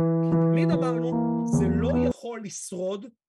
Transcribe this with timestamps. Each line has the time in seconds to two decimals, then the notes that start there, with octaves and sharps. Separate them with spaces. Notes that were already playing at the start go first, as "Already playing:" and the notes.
Already playing: E3
0.32 E3
0.72 E3
1.12 A#3
1.53 E2
1.93 B3